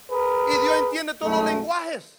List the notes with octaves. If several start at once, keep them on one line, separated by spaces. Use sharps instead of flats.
G#4 A#4 B4
B1 F#2 G#3 A3